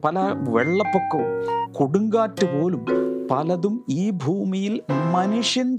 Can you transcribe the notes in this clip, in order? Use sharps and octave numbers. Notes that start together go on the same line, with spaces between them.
C#4
C7
G5
A#4
A#5
F3
C4 F4 F#4 A4 B4 C#5
E2 C3 F3 C4 E4 C5